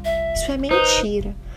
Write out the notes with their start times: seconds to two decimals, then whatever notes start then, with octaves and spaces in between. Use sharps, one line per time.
0.05 E5
0.71 D#4 B4 C5 D#6 G6